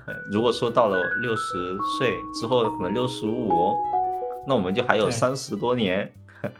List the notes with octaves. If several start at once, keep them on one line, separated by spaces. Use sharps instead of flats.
B4 F#6
B4
B4
E4
E4
B4
B4 F#6
G#6
B4 F#6
B4
B4 E6
B4
B4
D#4 C#6
D#4
D#4
D#4
D#4
D#4
D#4 A#5
D#4
G#4
D#4
G#4
D#4
F#4 G#5
B4
F#4
F#4 F#5
F#4
B4
F#4
B4
B4
F#4